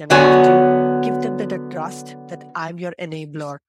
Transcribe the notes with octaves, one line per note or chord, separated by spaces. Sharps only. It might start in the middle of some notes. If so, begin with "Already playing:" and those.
D3 F#3 B3 F#4 C#5 G#5